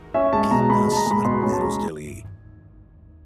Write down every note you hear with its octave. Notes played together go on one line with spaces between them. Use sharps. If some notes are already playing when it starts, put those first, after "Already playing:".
C#4 E5
G#3 A5
B2 A#5
G#3 B5
G#3 A5
A#5
G#3 B5
B2 C6
C#4 B5
A5
G#3 A#5